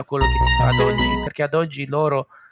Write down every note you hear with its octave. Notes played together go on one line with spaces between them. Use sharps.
B1 A#5
B1
A#5
B2
B5
G#3
B1 B5